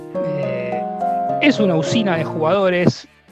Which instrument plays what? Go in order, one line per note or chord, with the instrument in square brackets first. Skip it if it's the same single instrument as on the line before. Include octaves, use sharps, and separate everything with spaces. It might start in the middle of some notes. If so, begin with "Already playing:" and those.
Already playing: [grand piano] D#3 F4
[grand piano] F#3 [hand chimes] C#5
[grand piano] G#3 [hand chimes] D#5
[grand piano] G#3 [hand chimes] F#5
[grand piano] C4 [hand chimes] F5
[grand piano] C#3 [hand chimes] D#5
[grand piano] C#3 [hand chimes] C#5
[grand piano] F3 [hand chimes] D#5
[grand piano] A#2